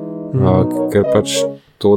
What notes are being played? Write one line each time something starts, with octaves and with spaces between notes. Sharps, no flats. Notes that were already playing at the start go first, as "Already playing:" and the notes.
Already playing: E3 G#3 D#4
B2 F#3 B3 D#4
A#4 C#5
C#3 G#3 C#4 B4 D#5
A#4 C#5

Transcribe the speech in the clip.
Mhm. Uh, ker pač to,